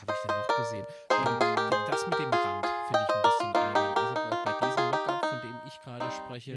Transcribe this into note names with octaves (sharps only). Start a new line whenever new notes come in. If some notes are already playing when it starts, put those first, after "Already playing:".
C5 D#5
C5 D#5
A#4 D5
G#3 D#4 G#4 C5
G4 A#4
F4 G#4
G4 A#4
G#4 C5
G4 A#4
G4 A#4
F4 G#4
F4 G#4
D#5 G5
C5 D#5
A#4 D5
F4
D#3 A#3 D#4 F4
D#4 G4
G4 A#4
D#4
F4
D#4 G4
D#4 G4
F4 G#4
D#4 G4
F4
D#4
G3 C4 D#4